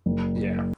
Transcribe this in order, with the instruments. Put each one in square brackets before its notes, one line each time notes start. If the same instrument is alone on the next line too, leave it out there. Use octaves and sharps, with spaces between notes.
[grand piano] F#1